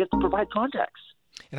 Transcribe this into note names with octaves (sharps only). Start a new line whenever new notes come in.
A1 G#3 C#4 A#4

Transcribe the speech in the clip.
have to provide context. And